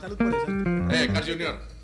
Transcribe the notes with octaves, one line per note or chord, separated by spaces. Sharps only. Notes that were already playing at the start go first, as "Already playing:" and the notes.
A#3
A#4
G3
F3
F2
B3
G2